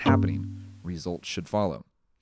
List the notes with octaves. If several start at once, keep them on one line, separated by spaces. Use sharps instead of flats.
G2 A#3 C#4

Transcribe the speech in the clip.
happening, results should follow.